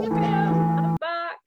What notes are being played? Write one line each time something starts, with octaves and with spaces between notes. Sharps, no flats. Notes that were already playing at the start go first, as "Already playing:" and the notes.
Already playing: A3
E3
E3